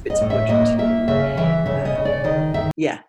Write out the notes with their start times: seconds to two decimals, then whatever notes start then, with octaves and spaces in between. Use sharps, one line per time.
0.10 D#5
0.21 A2
0.30 E5
0.49 A#3 D#5
0.78 A#3 E5
1.08 C#3 E5
1.37 E3 E5
1.66 C#3 E5
1.85 D#5
1.95 C#3
2.05 D5
2.24 D#3 D#5
2.54 D#3 E5